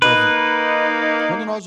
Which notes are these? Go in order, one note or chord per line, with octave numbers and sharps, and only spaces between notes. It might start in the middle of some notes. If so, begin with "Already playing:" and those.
A#3 D#4 B4